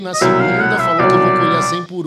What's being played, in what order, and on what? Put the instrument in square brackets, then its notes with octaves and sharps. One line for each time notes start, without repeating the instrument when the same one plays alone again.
[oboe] D#5
[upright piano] C2 B2 F#3 [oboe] E5
[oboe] F5
F#5
E5
[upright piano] C2 B2 F#3 [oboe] D5